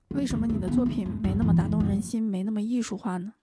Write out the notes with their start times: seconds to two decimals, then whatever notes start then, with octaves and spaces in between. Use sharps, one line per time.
0.11 F#3
0.30 G#3
0.49 A3
0.68 B3
0.86 A3
1.06 G#3
1.24 F#3
1.42 E3
1.60 E3
1.80 F#3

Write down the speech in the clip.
为什么你的作品没那么打动人心，没那么艺术化呢？